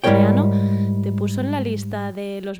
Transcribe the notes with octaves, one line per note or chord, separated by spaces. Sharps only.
G#2 G3 E4 A#4 C#5 G5